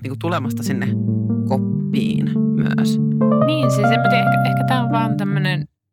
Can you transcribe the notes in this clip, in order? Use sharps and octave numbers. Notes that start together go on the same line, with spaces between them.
A2
A2
A#3
G3
A2
A2
A#3
G3
D3
A3
D3
A3
D3
A3
D3
A3 C5
D5
C3 D#5
C3 D5
A#3 F5
G3 F5
C3 F5
C3
A#3
G3 D4
D3
D3